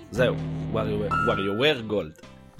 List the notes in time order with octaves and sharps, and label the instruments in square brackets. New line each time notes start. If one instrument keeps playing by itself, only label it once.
[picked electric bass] D#1 D#3 C4
[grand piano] E6 F6